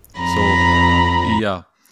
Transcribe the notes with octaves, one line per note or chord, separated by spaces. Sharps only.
F2 A#5 B5